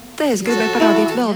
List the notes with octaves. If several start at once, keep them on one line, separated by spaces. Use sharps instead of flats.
F#4 A4
E4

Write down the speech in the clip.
Te es Её gribēju зовут parādīt vēl Аня.